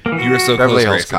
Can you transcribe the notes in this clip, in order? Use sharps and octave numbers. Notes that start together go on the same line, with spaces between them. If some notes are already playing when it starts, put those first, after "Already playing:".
A#3
E3
F#4